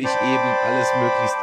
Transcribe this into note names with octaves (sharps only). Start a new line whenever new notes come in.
C5 D5 G5 A5 B5 D6